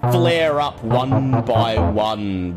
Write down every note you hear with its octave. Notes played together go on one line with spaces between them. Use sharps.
B2
B2
A2
A#2
A2
F2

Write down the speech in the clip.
flare up one by one